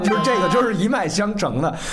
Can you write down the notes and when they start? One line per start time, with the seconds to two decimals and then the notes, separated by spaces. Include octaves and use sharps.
0.08 G5 C6